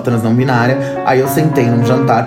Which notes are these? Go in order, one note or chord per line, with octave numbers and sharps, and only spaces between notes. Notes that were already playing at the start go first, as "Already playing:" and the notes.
F#4
D3
C#4
F#4
C#3
C#3
A#3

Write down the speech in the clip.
trans não binária. Aí eu sentei num jantar,